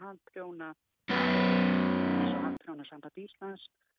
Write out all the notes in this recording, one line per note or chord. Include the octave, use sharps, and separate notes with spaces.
F#2 B3